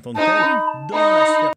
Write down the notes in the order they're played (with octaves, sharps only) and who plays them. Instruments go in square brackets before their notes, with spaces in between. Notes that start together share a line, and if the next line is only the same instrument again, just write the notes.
[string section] D#4 [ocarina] A5
[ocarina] B5
A5
[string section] D#4 [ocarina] B5
[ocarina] B5